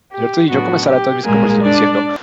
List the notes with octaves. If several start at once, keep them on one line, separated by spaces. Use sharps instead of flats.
G4
A2 F#3 B3 D4 F#4
G4
A#2 G3 G#3 A#3 G#4
D4 D5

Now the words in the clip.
¿cierto? Si yo comenzara todas mis conversaciones diciendo,